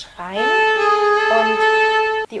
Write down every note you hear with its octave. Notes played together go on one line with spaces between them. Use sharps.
A4
G#4
A4
A4